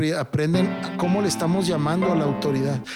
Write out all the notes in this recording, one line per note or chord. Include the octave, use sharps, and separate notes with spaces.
C3 F#3 G3 A3
A2 G5
G3 G#3 C5 E5 F5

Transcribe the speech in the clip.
aprenden cómo le estamos llamando a la autoridad.